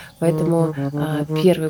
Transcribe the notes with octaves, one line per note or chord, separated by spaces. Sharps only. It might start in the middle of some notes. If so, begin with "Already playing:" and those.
D#3
D#3
C#3
D3
D3
D#3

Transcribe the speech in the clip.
Поэтому а, первый